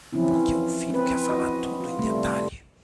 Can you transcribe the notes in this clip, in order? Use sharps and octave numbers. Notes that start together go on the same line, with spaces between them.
E3 F3 C4 C#4 E4
C4 B4
F#4 D#5
F4
C3 G3 A3